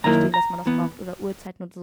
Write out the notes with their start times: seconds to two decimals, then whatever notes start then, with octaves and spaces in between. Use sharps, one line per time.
0.04 F#2 D#3 A#3 E4 A#5
0.34 A#5
0.66 E3 B3